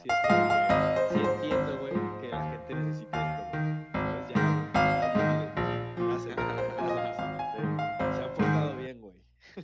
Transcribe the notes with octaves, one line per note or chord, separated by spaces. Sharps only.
F5
D#5
G#2 F3 F5
F5
G#1 D#5
C5
G#2 F3
C5
G#1 C5
G#2 F3
D#2
D#3
D#2 F5
D#3
G#1
G#2 D#3
G#1 F5
D#5
G#2 D#3
A#1
A#2 F3
A#1 A#4
C5
A#2 F3 G#5
D#5
F5
G#1 F5
G#5
D#3
G#2
F5
G#1 C5
G#2 D#3